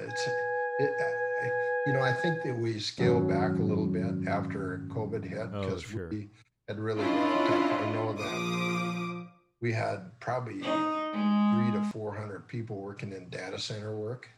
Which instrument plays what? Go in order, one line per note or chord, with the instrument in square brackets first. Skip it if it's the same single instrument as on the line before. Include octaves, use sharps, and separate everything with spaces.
[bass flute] B4 [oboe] G#5
[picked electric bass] G#1 F#2 F#3
[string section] C#4 D4 E4 F4 D#5
A#1 F3 D6 D#6
[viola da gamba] D#4
G#3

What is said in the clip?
It's it. I, you know, I think that we scaled back a little bit after COVID hit because oh, sure. we had really ramped up. I know that we had probably three to four hundred people working in data center work.